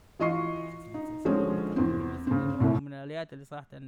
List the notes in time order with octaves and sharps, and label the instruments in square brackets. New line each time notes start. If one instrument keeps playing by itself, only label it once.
[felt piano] E3 F4 D#5 C#6 C7
D#4
D3 F3 G#3 C4 C#4
E2 C4
C#3 C4
C2 A2 C3